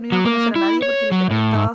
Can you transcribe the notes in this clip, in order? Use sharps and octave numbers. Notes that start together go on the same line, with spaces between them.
F#3
A#3
E4
C#5
F#3
A2
G#2